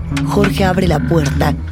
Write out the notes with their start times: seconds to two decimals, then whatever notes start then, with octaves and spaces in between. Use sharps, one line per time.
0.11 D3 C#4
0.29 C#4
0.35 D#2
0.47 C4
0.59 D3 B3
0.64 A#3
0.76 A3
0.82 D#2 A#3
0.94 C4
1.00 B3
1.06 D3
1.18 C4
1.30 D#2
1.36 C#4
1.45 B3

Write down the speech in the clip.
Jorge abre la puerta